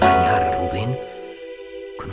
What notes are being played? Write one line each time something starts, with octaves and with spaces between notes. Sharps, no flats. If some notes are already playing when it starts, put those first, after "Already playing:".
F#3 A3 B3 C#4 F#4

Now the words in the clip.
bañar a Rubén con